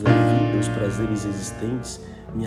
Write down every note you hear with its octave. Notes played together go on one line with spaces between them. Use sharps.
A#2 D4 D#4 F4